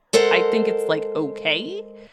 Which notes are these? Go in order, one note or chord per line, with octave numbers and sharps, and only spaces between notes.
G#3 A4 A#4 C5 F#5